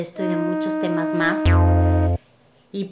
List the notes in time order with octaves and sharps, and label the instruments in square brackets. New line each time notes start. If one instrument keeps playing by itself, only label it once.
[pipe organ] D#4
[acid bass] F2